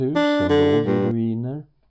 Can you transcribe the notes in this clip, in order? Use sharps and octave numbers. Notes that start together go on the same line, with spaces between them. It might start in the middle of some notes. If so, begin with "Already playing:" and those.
D4
D3
G2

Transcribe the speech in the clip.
hus som låg i ruiner.